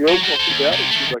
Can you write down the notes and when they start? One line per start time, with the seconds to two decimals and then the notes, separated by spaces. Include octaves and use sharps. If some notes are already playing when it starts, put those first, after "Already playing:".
0.08 F#3
0.24 G3 F#4
0.36 A4 C5
0.50 D#2
0.72 C2 C3
0.91 D#3 A3